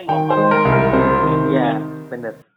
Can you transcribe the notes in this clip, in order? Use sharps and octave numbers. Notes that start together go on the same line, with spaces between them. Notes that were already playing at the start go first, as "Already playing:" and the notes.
D#3 G5
C5
G#3
A#4
C2
A#4
C3 C5
D#3